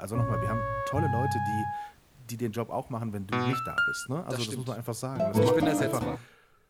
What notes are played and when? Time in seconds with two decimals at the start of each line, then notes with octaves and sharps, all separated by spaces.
0.15 G#1 A#2 C#4 C#5
0.95 G2 C3 G3 G#5
3.32 B2
3.53 E6
3.78 F6
5.15 F3 E5
5.34 A2 F#3 A#3 A4 B4
5.45 D#4 F4 A#4 B4
5.59 G3 D4 D#4 F5
5.80 D3 E4
6.01 D#2 B2 D#3 C#4 F#4 A5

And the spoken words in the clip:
Also nochmal, wir haben tolle Leute, die, die den Job auch machen, wenn du nicht da bist. Ne? Also das, stimmt. muss man einfach sagen. Das Ich macht bin ersetzbar. Einfach,